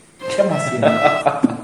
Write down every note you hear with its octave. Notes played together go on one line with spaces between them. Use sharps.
C5
E5
E5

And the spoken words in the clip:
¿qué estamos haciendo?